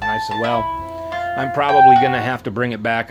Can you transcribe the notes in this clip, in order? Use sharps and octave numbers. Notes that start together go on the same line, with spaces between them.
A5
A5
E4
F4
G5
F#4